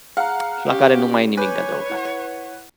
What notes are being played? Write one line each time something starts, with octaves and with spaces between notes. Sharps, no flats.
G#4 F5 F#5 A#5
C#4 G4 C#6
B4 C#5 G#5 D6 G6
E4 F#5 C#6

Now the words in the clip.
și la care nu mai e nimic de adăugat.